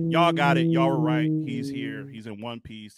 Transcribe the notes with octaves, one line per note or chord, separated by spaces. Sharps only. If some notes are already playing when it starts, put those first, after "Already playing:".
Already playing: E3
E3
D#3
C#3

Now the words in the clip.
Y'all got it. Y'all were right. He's here. He's in one piece.